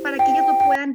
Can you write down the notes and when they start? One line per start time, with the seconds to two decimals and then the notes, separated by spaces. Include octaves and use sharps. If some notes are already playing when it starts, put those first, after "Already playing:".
Already playing: E4 G4 C5
0.19 G5
0.60 G5